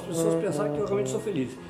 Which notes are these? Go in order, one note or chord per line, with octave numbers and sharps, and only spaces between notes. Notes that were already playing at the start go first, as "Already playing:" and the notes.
E3
D3
C3